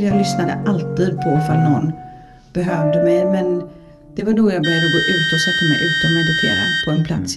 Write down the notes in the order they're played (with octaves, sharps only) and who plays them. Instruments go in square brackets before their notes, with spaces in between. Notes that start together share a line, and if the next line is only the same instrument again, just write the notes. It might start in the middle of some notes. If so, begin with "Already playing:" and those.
[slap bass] C#3 F#3 A#3 [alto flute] F5
[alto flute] A#4
F#5
[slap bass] D#3
B2 D#3 E3
[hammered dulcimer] D4 E5
[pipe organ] G6 A#6